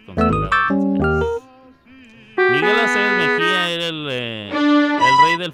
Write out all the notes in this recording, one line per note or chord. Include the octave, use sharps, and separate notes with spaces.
E2 A3 B3 E6
G#1 D#6
C#6 D6 E6 G6 A6
G3 C#4
D#2 G4 F6
A#4
F#4 G4
B3 G#4
D#4
D4
B5